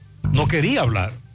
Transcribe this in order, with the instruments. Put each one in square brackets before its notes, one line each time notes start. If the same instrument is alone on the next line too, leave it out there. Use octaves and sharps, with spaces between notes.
[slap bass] G1